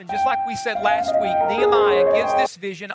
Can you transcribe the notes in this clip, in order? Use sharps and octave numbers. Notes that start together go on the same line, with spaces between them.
G5
F5
F5
D#5
G5
A#4
G#4
C5
C#5
D#5
G5